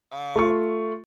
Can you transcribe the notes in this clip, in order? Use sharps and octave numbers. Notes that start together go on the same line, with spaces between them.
A3 F4 C#6